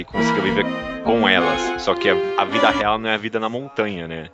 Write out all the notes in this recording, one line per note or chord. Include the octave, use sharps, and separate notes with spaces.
E3 A#3 A#4 B5
C4 D#5
A#3
C4 F4 A4 F#5 G#5
F4 G4
C#4 D4 D5 B5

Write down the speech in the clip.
e consiga viver com elas. Só que a, a vida real não é a vida na montanha, né?